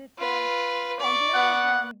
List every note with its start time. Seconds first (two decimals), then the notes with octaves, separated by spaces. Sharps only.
0.18 F4 B4
1.00 D5 C#6
1.34 B3 F#5